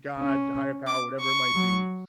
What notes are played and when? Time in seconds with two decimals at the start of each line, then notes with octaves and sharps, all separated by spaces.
0.19 C#4
0.87 D6
1.21 C#6
1.55 F#3